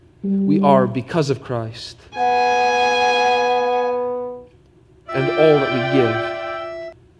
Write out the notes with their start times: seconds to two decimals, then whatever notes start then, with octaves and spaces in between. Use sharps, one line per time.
0.24 G3
2.18 B3 F#5 G#5
5.09 F4 D5 E5 G5 E6